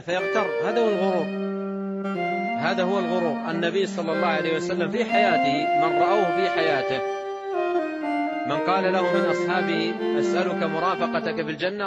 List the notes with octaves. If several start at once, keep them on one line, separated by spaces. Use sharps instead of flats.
G4 D5
A#4
F4 D#5
A3
G3
G3
G3
F3 F5
G3
A#3
D#5
G3
A3
G3
G3 C5
F3
F3
G3
A3
A#3 F5
C4
D#4
F4 F5
D5
G4
F4 D#5
F4
D#4
D4 F5
D#4
D#4 A#4
G3
F3
G3
F3 C5
G3
F3
F3
G3 G4
G3
A3
A3 F4
G3
G3 G4
A#3
A3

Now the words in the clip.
فيغتر. هذا هو الغرور. هذا هو الغرور. النبي صلى الله عليه وسلم في حياته من رأوه في حياته من قال له من أصحابه أسألك مرافقتك في الجنة